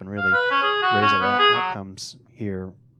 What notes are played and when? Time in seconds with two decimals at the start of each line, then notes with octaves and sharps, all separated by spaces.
0.18 F5
0.33 B4
0.51 C#4
0.63 G#4
0.82 F#4
1.02 C#4
1.21 B3
1.39 G#4
1.54 F#3